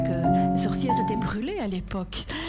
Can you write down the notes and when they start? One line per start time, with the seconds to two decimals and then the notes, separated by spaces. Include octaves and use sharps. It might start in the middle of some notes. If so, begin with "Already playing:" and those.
Already playing: C3 E3 E5
0.24 C#3 F#3 F5
0.89 A5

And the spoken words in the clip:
que les sorcières étaient brûlées à l'époque.